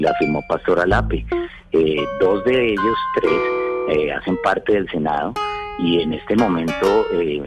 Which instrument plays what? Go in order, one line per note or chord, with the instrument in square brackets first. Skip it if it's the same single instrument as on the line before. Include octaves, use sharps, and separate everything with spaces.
[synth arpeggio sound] F5
D7
A1
F4
[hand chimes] C#5 C#6
C6 F#6 G6
E4 F#4 A4 B4 D6 D7
A#4
[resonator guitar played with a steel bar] G#4
A#3
C#4 D5
A4 A#4 A#5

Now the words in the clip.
la firmó Pastor Alape. Eh, dos de ellos, tres, eh, hacen parte del Senado y en este momento eh,